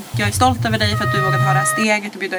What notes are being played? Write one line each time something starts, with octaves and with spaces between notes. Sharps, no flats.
A#2
G#2
G2
G2
A#2
A#2
G2
A#2 D#5
B2
C#3
C#3
B2
C#3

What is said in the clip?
jag är stolt över dig för att du vågat ta det här steget och bjuda